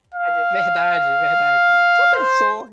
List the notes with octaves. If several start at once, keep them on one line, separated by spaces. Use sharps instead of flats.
F5
C5